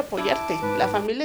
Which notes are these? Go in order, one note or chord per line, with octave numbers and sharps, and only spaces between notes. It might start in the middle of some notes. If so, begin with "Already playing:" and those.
D4 E4 A5 D6
G#2 B4